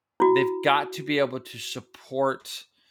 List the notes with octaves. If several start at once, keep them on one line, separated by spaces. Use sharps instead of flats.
E4 F#4